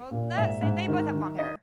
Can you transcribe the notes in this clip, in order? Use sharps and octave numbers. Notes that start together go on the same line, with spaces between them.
A#2
G#2 E5
G#2
D#3
D#3
D#5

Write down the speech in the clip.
Well, no, say they both have blonde hair.